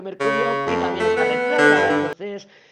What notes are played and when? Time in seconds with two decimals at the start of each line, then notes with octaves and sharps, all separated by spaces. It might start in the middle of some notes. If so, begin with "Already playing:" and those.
0.20 C#3
0.67 F2
1.00 A3
1.16 B3
1.58 D3
1.75 G2
1.90 D3